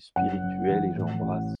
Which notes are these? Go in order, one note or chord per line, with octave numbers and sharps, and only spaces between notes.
F#1 F#5
F#1
E3
A2
A1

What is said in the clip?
spirituel et j'embrasse